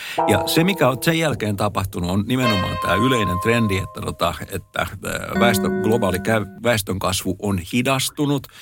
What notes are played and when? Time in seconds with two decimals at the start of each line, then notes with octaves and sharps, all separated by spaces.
0.18 E3 A#4 E5 G5 A#5
2.43 C5 D#5
5.35 G3 F#4 F5 F#6